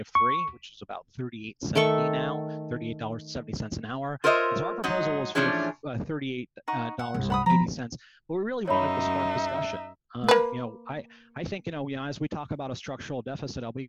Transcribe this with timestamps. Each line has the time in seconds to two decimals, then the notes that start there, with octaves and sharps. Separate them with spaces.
0.15 C#6
1.75 D#3 A3 A4 C#6
4.24 F4 A#4 C5 C#5 D#5 E5
4.84 G#2 F#3 D#4
5.35 A2 E3 F3 C#4 D4 G#4
6.68 D#4 F#5 C#6
6.99 F#5
7.14 C2 G2
7.30 F#5 B5 D#6
7.46 F3 B3 A#5 B5
8.68 F#2 D#4 C#5 E5 B5
10.29 A#3 B4